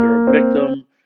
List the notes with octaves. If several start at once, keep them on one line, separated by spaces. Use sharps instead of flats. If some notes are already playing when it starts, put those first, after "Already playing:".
Already playing: A#3
C4